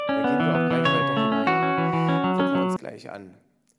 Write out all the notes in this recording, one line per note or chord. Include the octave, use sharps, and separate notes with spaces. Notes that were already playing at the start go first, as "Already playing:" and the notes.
Already playing: D5
C#4
B3
E3
B3
E3
C#3 C#5
C#3
A3
C#4
E3 F#4
C#4
E3
E3
C#4
F#3
C#4
F#3